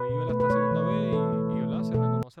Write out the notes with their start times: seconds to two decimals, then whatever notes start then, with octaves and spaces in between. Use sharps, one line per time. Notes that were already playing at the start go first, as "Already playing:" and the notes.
Already playing: B4
0.09 B2
0.29 A3 B4
0.40 B4
0.50 A3 C#5
0.71 E3
0.91 A3
1.13 E3 A4
1.33 A3
1.53 A3
1.74 A3
1.94 B2 A4